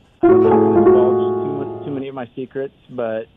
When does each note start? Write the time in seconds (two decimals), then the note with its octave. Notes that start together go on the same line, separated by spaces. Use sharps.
0.23 F4
0.29 A2 F#4
0.44 A4
0.51 A2 G#4
0.75 G#3 F4
0.86 F#4